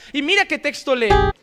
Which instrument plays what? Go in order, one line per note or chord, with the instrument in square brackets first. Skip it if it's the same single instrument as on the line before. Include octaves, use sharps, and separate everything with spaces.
[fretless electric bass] F1 A#1 [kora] G4 G#4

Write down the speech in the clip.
Y mira qué texto lee.